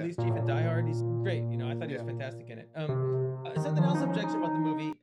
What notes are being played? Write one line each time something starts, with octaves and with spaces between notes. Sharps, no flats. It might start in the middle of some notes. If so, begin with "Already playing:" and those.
A#2
A2
A#2
C3
D#3
F3
D#4
C#4
D#4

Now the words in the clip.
police chief in Die Hard. He's great. You know, I thought he was fantastic in it. Um, uh, something else objection about the movie.